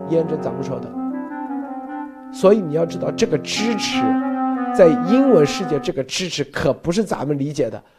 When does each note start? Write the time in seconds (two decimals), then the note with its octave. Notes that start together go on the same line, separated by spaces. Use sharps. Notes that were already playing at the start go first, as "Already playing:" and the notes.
Already playing: F#2 C#3 F#3
0.17 C4
0.27 B3
0.36 C4
0.55 C4
0.73 B3
0.93 C4
1.10 D4 E4
1.29 C4 D4
1.48 B3 C#4
1.62 C#4
1.68 C4
1.86 C4 D4
2.05 C4
2.80 F2 C3 F3
3.55 B3 C#4
3.93 C4
4.21 C#4
4.30 C4
4.56 B3
4.81 B3
5.06 C4
5.25 B3
5.42 C4
5.61 B3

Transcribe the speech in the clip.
验证咱们说的。所以你要知道，这个支持，在英文世界，这个支持可不是咱们理解的。